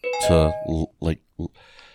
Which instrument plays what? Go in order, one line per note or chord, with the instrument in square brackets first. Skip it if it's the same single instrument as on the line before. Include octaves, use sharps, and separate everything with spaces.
[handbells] B4
G#5
D#5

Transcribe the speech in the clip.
to l- like l-